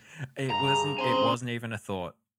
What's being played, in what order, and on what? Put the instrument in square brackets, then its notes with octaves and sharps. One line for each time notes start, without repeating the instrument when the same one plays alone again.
[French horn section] G2 G#4 [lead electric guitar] A#5
[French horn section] C#3 C4 C5 [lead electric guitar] G#5 C6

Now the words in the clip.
It wasn't. It wasn't even a thought